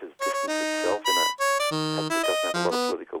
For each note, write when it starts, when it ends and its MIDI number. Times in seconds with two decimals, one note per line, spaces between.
0.21 0.30 73
0.33 0.43 73
0.48 0.95 63
1.05 1.28 83
1.40 1.55 73
1.59 1.69 74
1.71 2.06 51
2.10 2.18 64
2.23 2.52 75
2.54 2.65 53
2.71 2.91 59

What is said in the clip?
has distanced itself in a that doesn't have a lot of political